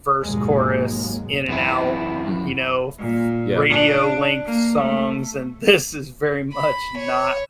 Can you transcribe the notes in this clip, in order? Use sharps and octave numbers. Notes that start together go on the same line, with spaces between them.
D#2 G#2 B2 F#3 G#3 A#3
F#2 E3 B3 C4 E4
A#2
D4
A#3
A3
B5
C#5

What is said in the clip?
verse, chorus, in and out, Mhm. you know, Yeah. radio length songs, and this is very much not